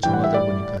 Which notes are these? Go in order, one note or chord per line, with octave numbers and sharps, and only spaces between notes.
G2 E3 G3 G5
F#5
E5
A2 G3 D5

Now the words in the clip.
정하다 보니까